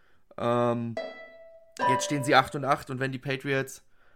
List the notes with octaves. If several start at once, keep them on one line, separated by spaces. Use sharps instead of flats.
E5
C5 D5 D#5 B5